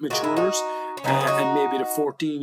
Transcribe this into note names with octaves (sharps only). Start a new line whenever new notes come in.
A#2 G#3 F#4
E4
D#4 F#4
C#4
C#3 F#3 B3 D#4
G#4
D#4 F#4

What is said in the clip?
maturers uh, and maybe the 14